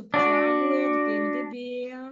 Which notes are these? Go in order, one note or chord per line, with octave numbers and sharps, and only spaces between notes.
D4 F#4 D5